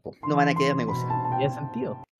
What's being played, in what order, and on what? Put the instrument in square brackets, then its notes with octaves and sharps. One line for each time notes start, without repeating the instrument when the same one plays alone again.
[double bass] E3 [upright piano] C6
[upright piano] C6
[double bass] B2 [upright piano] B5
[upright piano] A5
A5
G5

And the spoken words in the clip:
po. no van a querer negociar. Tiene sentido.